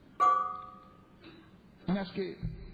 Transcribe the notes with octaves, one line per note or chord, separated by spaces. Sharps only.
G#4 C5 F#5 D6 D#6